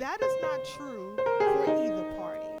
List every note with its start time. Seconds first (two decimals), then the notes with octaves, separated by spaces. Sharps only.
0.22 C5
0.43 C5
1.18 C5
1.26 A#4
1.40 G#4
1.47 G4
1.67 D#4